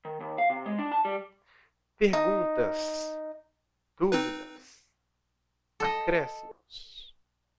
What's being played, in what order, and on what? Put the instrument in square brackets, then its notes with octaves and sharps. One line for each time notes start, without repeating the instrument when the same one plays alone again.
[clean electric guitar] D#3
D#2
F5
C3
G#3
D4
A5
G3
[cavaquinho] D#4
[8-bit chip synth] C4 D#4 B4
[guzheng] A4 D#5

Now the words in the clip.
Perguntas, dúvidas, acréscimos?